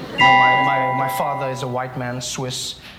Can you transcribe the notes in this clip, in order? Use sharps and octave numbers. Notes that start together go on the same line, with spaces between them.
G5 B5 B6 C7 F7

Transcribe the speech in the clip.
you know, my, my, my father is a white man, Swiss.